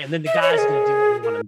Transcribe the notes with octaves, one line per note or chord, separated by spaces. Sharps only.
E5
D#5
C#5
A#4
G#4
A#4